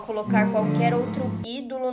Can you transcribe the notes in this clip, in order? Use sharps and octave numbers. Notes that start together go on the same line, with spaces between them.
B2 G3 A#3
D3 F3 A3
G#2 F3 A3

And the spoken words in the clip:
colocar qualquer outro ídolo